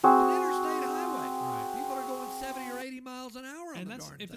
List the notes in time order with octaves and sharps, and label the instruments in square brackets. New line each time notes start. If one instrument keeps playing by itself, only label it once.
[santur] C4 F#4 G#4